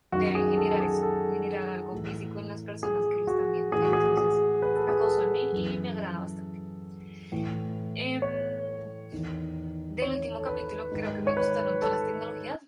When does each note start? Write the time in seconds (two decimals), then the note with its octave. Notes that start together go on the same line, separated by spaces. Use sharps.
0.12 F#2 D#3 F#4
0.35 G#4
0.57 A4
0.69 A4
0.80 G#4
1.02 A4
1.92 A2 E3
2.83 G#4
3.27 F#4
3.72 A2 E3 G#4
3.82 F#4
3.93 G#4
4.17 G#4
4.62 B4
4.76 A4
4.89 G#4
5.03 A4
5.52 F#2 E3
7.32 A2 E3
8.22 C#5
9.12 E2 D#3
10.02 C#5
10.38 A4
10.47 B4
10.91 G#2 D#3
11.27 C#5
11.37 B4
11.82 A4